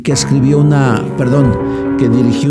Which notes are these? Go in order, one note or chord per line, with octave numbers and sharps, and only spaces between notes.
C#2 A#4
C#2
G4
C#2
F#3 A#4
C#4
B4
C#4 C#5
G4 B4
C#4
C#4
A#3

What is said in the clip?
que escribió una, perdón, que dirigió